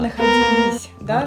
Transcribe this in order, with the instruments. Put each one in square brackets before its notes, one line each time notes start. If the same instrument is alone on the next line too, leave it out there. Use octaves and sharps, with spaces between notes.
[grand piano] B3 [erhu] A#4
[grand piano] A#3